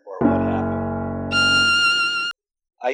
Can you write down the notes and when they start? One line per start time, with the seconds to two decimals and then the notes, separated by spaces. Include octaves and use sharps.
0.21 F#1 C#4
1.33 F6